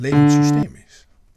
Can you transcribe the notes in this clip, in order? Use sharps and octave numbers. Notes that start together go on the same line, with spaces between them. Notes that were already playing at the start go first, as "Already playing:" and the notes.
D3